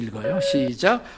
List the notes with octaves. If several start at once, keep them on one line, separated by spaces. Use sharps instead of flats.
C#5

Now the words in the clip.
읽어요. 시작.